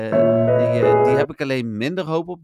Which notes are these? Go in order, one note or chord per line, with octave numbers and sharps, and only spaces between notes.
A#2 C#5 E5
B4 D#5
G#4 B4
B4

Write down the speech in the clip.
Die, eh, die heb ik alleen minder hoop op.